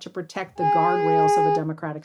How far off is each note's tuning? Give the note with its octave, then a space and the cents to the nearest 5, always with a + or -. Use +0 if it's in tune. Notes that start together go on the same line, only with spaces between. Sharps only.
G#4 -20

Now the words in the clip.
to protect the guardrails of a democratic